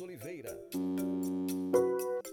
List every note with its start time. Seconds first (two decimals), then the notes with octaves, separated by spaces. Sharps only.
0.74 F#2
1.73 F#4 B4